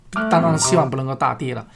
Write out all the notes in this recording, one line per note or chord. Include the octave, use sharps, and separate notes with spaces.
A3 D6 F6 F#6
F2 A2 F#3
C3 A#5 C6 D6